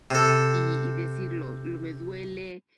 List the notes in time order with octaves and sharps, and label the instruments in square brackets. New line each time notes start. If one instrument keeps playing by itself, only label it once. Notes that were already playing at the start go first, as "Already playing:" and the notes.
[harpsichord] C3 A4